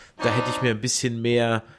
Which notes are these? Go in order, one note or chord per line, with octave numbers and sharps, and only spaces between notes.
F#3 C4 D4 D#4